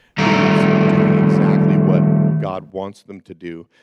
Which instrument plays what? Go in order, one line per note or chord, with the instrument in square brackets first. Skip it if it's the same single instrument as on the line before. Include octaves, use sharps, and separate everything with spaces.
[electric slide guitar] D#3 G3 A3 A#5